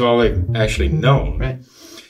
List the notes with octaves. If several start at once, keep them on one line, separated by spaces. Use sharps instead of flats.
F#1
F2
A#2
D#1
C#2
D#3
C#3
G1
G1